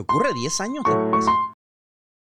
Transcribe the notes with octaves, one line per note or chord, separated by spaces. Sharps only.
C6
A2 F#3 A3 C#6
C#6
C6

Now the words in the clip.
ocurre 10 años después.